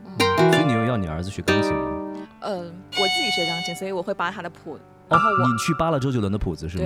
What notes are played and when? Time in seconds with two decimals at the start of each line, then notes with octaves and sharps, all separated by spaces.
0.20 A#4 G5 A#5 C6
0.38 E3 F#4
0.52 D5 F5
1.48 G3 D#4 D5
2.94 F#5
5.13 D6 E6 F6